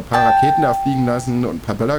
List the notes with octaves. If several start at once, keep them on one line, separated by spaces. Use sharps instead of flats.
G5 A5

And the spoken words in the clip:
paar Raketen da fliegen lassen und ein paar Böller